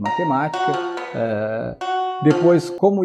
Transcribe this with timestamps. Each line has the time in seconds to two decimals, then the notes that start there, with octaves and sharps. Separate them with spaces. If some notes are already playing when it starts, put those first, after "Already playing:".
0.05 A#5
0.54 F#4
0.73 F3
0.97 B3
1.81 F#4
2.30 F3